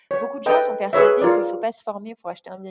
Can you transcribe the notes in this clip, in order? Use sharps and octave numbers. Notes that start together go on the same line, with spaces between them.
C#5
A4 B4 D#5 G5
G#4 B4 C#5 E5
F4 A#4 D5